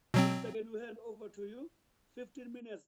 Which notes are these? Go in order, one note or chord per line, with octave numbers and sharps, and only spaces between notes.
B2 F#3 C4